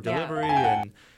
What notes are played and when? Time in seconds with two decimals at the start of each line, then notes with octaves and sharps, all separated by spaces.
0.07 E5
0.35 F5
0.43 A5
0.49 G#5
0.56 G5
0.64 F#5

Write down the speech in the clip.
delivery, and